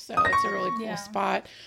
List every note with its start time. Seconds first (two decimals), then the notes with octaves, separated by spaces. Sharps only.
0.17 D#6
0.25 A#6
0.33 C#6